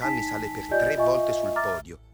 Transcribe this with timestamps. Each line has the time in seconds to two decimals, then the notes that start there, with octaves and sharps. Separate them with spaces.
0.02 D#4 G#5 A5 B6
0.71 F4 G4 D5 D#5 G#5 G6
0.97 F4 D#5 E5 G#5 C#6
1.56 E5 A#5 D6 F6 A6